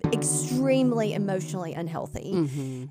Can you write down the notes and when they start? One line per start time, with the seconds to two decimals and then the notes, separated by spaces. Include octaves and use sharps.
0.04 D3 D#3 B3 F#4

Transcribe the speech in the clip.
extremely emotionally unhealthy. Mhm.